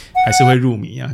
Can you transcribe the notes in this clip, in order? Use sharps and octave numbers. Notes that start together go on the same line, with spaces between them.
F#5